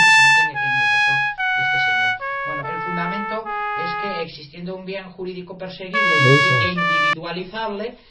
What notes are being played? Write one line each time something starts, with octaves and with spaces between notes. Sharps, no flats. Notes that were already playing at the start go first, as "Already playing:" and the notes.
Already playing: A5
G#5
F#5
C#5
A4
G#4
C#5
D5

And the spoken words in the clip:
precisamente en, en el caso de este señor. Bueno, el fundamento es que existiendo un bien jurídico perseguible Ese e individualizable,